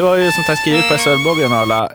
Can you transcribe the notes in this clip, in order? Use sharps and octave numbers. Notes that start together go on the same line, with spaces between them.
A5
A#3 E6
C#6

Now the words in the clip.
har ju som sagt skrivit på SHL-bloggen Arla